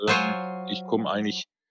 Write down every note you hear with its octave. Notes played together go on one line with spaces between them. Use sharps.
F#3 F4 C5 C#5 G#5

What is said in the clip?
Ähm, ich komme eigentlich